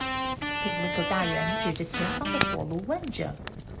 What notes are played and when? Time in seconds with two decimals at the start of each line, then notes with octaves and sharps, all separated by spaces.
0.01 C4
0.42 D4
1.22 A3
1.94 D#2 B3
2.26 G3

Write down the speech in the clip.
？Pink？Winkle 大人指着前方的火炉问着。